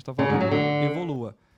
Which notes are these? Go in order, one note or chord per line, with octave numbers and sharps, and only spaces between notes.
C#3
G#2
F#3
D3